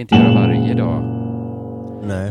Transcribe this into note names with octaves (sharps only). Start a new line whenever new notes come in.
F#1 A#2 G#3 F#5 E7 F#7